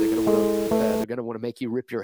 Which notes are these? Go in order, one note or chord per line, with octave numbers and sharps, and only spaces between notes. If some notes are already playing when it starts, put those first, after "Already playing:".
Already playing: E4 A4
G#3 A4
A3 B4